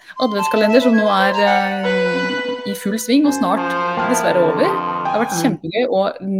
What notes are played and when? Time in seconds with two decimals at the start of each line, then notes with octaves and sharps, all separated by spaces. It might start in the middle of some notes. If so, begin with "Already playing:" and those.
0.17 C6
0.38 A5
0.56 E5
0.68 E5
0.80 B4
0.93 G#6
1.04 C6
1.18 C5
1.34 A#5
1.46 F#5
1.85 B4
3.24 F#2 C5
3.57 F3 C5
3.97 A#3 B3 E4 G5 A5 F6
4.29 F2 D3 B4
4.65 C6 D#6
5.05 G5 G#5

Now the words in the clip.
Adventskalender som nå er uh, i full sving og snart dessverre over. Det har vært mm. kjempegøy og